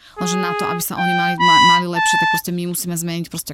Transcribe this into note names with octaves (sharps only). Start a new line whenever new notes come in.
G#4
G5
B5
A5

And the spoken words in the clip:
Lenže na to, aby sa oni mali, mali lepšie, tak proste my musíme zmeniť proste